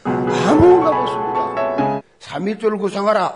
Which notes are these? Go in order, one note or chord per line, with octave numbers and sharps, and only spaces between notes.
C#2 B2 F#3 B3 G#4
G#4 B4
A4 C#5
F#5 A5
C#6
G#5 B5
A5 C#6
C#5 E5
C#3 G#3 E5 G#5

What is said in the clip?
아무 응답 없습니다. 삼일조를 구상하라.